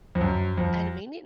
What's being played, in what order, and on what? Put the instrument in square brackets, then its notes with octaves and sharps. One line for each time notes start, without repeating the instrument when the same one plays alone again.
[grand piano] F2
F#2
F2